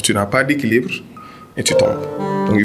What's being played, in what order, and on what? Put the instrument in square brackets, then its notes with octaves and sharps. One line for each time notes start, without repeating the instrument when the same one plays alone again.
[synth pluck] D#6
A#4 C5
[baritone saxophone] D3 [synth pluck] E6
[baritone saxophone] G3